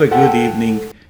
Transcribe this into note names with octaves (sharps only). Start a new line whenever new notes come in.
A4 F#5 G5